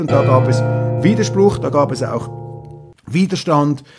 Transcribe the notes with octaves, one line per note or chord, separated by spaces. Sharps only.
D2 A#2 E5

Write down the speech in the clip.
Und da gab es Widerspruch, da gab es auch Widerstand,